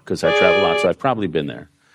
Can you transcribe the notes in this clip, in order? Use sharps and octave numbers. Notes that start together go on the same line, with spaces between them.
G#4 D5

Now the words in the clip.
Because I travel a lot, so I've probably been there.